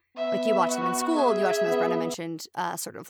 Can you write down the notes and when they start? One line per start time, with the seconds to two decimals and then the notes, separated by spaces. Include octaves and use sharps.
0.16 B3 E5
0.71 F#4
1.14 G#4 E5
1.68 B3